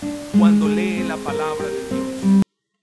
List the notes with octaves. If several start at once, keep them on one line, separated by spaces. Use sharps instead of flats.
D4
G#3
G#4
C4
A#4
G4
C4
G3